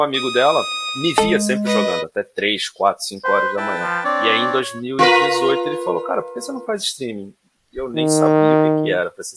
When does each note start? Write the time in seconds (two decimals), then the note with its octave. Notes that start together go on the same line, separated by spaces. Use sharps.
0.15 D#6
1.18 G#3 A4
1.65 B4 D#5
3.24 B4 C5
3.57 E4 B4 G5 A5
3.80 F3
4.04 C4 D4 C#5 D5
4.62 C#5
4.99 F4 A#4 B4
7.95 D#3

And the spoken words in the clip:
amigo dela me via sempre jogando, até 3, 4, 5 horas da manhã. E aí, em 2018, ele falou, cara, por que você não faz streaming? eu nem sabia o que, que era, para ser